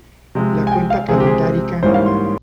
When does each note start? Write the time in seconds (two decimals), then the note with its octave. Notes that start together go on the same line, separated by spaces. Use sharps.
0.35 C3 F3 G#3
0.67 G#5
0.72 G5
0.90 F5
1.08 C3 F3 G#3 C4 G#4
1.20 G4
1.27 G#4
1.83 G#2 E3 G3 A#3 C#4 C5
1.94 F5
2.06 C6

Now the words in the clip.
la cuenta calendárica